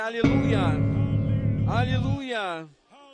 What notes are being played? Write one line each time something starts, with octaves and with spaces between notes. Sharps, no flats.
D1 G#1 C3 C#4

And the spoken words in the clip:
Аллилуйя! Аллилуйя!